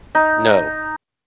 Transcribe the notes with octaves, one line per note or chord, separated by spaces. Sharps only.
D#4